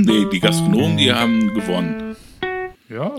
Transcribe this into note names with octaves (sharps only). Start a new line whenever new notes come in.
G3
E3
G#2
C5
A3
F#4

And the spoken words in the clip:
Nee, die Gastronomen, die haben gewonnen. ja.